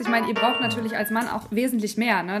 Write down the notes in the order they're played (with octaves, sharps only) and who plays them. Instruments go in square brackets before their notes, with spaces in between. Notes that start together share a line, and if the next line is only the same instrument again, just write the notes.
[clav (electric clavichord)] F#4 G#4 D5 [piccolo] A6
[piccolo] B5
[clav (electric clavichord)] A3 A#4 D5 [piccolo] F7
[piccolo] G#6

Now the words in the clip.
Ich meine, ihr braucht natürlich als Mann auch wesentlich mehr, ne?